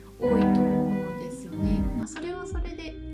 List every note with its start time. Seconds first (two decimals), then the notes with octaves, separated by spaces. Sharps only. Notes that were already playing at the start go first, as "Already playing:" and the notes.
0.22 D#2 D#3 G3 B3 B4
0.55 B4
0.87 B4
1.51 G2 D#3 G3